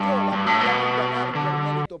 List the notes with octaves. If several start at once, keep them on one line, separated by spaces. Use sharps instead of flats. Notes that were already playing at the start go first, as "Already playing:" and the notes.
Already playing: G2
G2
A2
B2
D3